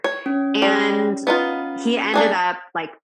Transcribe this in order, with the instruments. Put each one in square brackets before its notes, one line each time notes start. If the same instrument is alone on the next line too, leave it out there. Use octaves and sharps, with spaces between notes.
[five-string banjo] C#5
[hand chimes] C#4
[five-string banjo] G3
B3 D#4 F4
A#3 D4 G#4